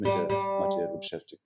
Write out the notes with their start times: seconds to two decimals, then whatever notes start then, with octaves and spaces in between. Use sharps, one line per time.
0.05 G3
0.30 G3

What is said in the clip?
mit der Materie beschäftigt.